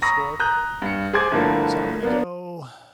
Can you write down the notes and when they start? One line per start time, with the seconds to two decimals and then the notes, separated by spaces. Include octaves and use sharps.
0.02 A#5 B5 C#6 D#6 E6 A#6
0.40 A#5 D#6 F#6 G6
0.82 G2 C#7
1.13 G#4 C5 G#5 D6 G#6
1.31 G1 A2 D3 F3 A#3 A4
2.03 A#3 B3 D4